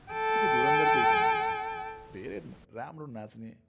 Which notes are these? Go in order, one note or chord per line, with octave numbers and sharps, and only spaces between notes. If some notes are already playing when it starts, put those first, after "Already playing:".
A4 G5